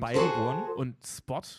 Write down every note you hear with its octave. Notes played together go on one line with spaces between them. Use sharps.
F#4 G#4 A4 C5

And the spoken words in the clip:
beiden Ohren. Und Spot